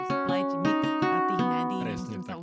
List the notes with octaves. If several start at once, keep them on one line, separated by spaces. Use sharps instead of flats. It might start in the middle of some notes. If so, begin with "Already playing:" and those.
Already playing: F#4
C#4
C#4
D#4
D#4
F#4
B3